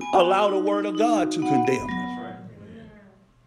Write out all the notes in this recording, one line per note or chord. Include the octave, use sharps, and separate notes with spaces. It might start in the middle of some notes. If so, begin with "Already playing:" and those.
B3 G#5
F#4
D#4
D#4
D#4
F#4
B3 F#5
B3
F#3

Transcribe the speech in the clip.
Allow the word of God to condemn. That's right.